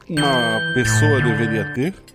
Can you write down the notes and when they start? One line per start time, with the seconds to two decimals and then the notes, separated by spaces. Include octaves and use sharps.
0.17 E3 G6 G7
0.85 A2 A6
1.19 D3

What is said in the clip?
uma pessoa deveria ter.